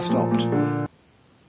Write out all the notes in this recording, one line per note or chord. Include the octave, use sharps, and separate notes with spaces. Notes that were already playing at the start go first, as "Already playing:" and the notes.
Already playing: F3
A#2
A#2
D3